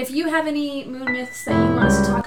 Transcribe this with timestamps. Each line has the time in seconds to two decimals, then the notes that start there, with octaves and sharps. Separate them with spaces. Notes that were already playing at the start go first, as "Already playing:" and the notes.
1.07 B6
1.48 F1 A2 E4
1.81 C#2 G3 G6